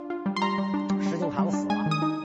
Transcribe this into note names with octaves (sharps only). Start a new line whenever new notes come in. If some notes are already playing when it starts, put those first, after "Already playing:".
Already playing: D4 F4
F4
G3
C6
G3 A#5
G3
D4
G3
G3
D4
G3
D4
G#3 G#5
D#3
D#6
D#4